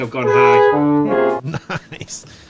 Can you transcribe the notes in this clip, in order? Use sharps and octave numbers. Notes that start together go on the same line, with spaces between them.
G#4 B4
D3
C3 A#3 C#4 F4 G#4 C5